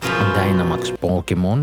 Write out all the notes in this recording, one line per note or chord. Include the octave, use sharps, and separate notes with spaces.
F#2 B2 F3 F4 B5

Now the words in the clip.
Dynamax Pokemon.